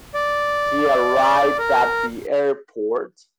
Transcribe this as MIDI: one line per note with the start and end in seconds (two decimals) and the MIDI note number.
0.14 1.57 74
1.59 2.06 70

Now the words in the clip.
He arrived at the airport.